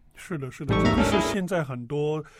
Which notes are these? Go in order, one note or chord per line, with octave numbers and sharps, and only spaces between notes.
A1 G#2 G3 A4 C#6
G#1 D#2 E5 A#5
C#4 D4 A4 A#4
E4 G#4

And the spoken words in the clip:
是的，是的，这个是现在很多